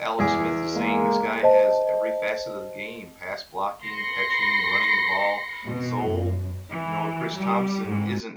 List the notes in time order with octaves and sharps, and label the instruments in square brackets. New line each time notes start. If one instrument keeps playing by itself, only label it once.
[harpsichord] E2 G#4 D6
[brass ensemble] G#3 A#3
[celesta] C5 D#5 A5
[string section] B5 C6 A#6 C7 C#7
B2
F#2
[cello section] E3
G3
G#2